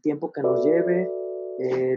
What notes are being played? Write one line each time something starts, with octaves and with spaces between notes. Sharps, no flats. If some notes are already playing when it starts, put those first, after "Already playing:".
F#4 A4 B4 D5 E5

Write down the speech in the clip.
tiempo que nos lleve, eh,